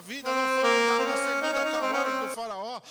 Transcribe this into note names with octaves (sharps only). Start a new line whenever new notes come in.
C4
A#3
C4
C#4
D#4
C#4
D#4
C4
C#4
C4